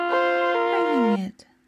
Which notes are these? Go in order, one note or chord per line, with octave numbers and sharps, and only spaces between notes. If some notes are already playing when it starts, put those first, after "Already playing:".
Already playing: F4
C5
A#4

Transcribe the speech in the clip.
bringing it